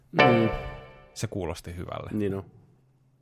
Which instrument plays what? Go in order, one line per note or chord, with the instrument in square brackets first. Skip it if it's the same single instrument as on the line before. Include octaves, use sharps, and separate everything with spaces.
[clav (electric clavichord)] C2 D3 A4 D5